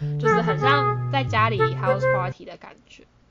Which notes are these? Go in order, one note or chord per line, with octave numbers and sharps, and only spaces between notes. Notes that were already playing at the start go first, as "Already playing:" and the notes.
Already playing: D3
A4
F3 G#4
E3 A4
D3
B2 G#4
G#2
A2
B2
C3 A4
C5
C5